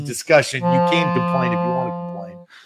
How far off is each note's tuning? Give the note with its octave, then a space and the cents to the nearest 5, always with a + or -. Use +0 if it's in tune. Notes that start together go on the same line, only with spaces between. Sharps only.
F3 -5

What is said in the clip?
Mhm. discussion. You can complain if you want to complain.